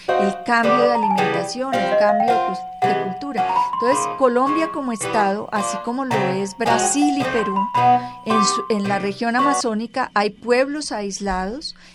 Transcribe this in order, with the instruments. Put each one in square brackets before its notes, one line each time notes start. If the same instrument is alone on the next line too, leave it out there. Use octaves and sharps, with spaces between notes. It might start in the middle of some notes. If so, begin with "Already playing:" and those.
[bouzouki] C4 D#4 F#4 [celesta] F5
[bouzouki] D3 G3 B3 D4
[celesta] A#5
A5
G#5
[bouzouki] C#3 E3 G3 B3 [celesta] G5
[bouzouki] G3 C4 F4 [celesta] F5
[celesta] D#5
F5
G5
[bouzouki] C4 F4 A#4 [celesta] F#5
[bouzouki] C3 E3 G#3 B3 [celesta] F#5
[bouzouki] F3 A#3 C#4 F#4 [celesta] F#5
[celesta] A#5
B5
C6
B5
[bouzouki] C#3 F3 A#3 D#4 [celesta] C6
[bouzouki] F3 G#3 C4 E4 [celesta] C#6
[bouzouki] E3 G3 B3
[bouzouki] F3 A#3 D4 [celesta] C6
[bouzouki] C#3 F#3 A3 C4 [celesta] A#5
[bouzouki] F3 G#3 C#4 F#4 [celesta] G#5
[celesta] G5
F#5
[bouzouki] D3 F3 A3 C4
[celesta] C6
B5
[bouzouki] B2 F#3 B3 D#4 [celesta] B5
[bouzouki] B3 D#4 G4 [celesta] C6
[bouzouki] C3 D#3 G3
[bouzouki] F#3 B3 D4 [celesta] C#6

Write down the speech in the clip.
el cambio de alimentación, el cambio de, de, cultura. Entonces, Colombia como Estado, así como lo es Brasil y Perú, en, en la región amazónica hay pueblos aislados